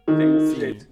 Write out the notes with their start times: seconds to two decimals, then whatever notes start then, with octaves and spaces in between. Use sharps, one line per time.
0.08 D#3